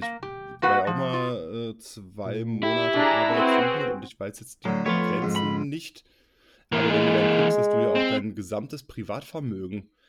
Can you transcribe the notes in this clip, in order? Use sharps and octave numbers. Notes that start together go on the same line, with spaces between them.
A#3
G4
A#3 F#4 B4 F#5
F3
F4
A#2
E4 G4
D4 G#4 A#5
C4 F#4 G#4 B4
A2 D3 F#3
F2 A3 B3 F4 C#5
F2 G#2
B5
E3 A#3 A#4
G#3
C4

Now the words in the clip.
Ich war ja auch mal äh, zwei Monate arbeitssuchend und ich weiß jetzt die Grenzen nicht. Aber wenn du dann guckst, dass du ja auch dein gesamtes Privatvermögen